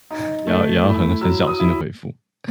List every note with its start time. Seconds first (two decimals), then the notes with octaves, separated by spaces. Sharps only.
0.11 D#4
0.47 A3
0.85 E4
1.21 F#3 E6
1.47 D#6
1.60 E4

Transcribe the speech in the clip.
也要也要很很小心的回复。